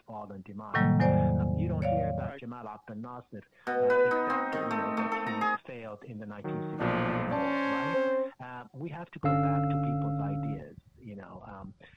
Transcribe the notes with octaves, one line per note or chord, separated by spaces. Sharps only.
A2 C3 D#3 F#3 G3 A#3
E2 F#3 C5 D5 G#5
C#5 D5 F5
B2
B4
D#4
C4
D#3
A3
A3
A4
A#5
G#4
D#3 F#3
B1 A#2 F3 D4 D5
C#4 C5 D5 A5
C4
G1 D3 C#4 F5 E6